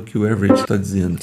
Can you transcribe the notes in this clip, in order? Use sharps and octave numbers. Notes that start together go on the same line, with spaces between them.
C4